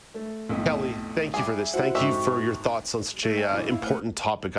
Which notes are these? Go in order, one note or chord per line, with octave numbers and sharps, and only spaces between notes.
A3
B1 F2 A2
G3 G#4 E5 D6
E4 F#4 C5 F#5
F2 G#2 G4 E5 C#6
A3
C5 C#5 E5 G5 G#5
G2 B2 D3 E3 C#4
E4 F5
A2 B4 F#5 F6 F#6